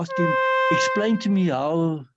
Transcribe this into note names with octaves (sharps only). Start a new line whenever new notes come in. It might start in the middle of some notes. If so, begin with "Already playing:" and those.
C5